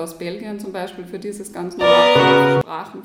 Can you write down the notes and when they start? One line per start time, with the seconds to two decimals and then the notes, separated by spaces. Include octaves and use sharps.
1.81 B3 A#4 D5
2.15 C#3 F#4 B4